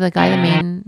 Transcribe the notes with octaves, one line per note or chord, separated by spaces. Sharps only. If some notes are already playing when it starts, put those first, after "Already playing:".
C3
D#3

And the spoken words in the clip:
the guy? The main